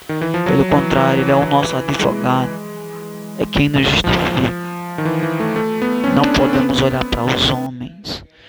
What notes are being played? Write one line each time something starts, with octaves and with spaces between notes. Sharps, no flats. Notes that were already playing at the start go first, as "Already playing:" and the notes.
D#3
E3
F3
F#3
E3
E3
G#3
F3
D#3
E3
E3
A3
A3
B3
C#4
C4
D4
C#4
C4
B3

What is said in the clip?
Pelo contrário, ele é o nosso advogado. É quem nos justifica. Não podemos olhar para os homens,